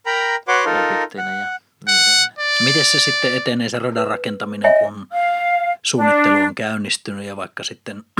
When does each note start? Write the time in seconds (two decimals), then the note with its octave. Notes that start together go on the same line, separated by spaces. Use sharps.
0.06 A#4 G5 A#5 B5
0.48 F#4 B4 C#5 F#5 C6 D6
0.65 D#4 F4 A4 A#4
1.18 F#5
1.88 F#5
2.39 D5
3.98 B4
4.64 C#5 D#5 E5 G#5
5.12 F5
5.97 D4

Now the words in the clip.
objekteina ja niin edelleen. Miten se sitten etenee se radan rakentaminen, kun suunnittelu on käynnistynyt ja vaikka sitten